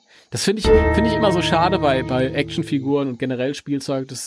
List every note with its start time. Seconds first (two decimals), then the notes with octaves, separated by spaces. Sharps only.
0.65 D#2 A2 D#4 A4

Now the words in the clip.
Das finde ich, finde ich immer so schade bei, bei Actionfiguren und generell Spielzeug, das